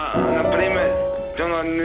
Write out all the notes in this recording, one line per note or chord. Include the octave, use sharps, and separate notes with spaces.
E2 B2 F#3 E5
E5
D5
D5
C#5